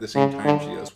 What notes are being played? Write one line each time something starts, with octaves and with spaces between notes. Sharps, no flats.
C#3
D3